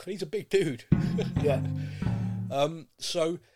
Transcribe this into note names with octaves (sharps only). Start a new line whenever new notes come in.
C3 F3 G#3 A#3
G2 D3 C4
A2 F#3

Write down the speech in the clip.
He's a big dude. yeah, Um, so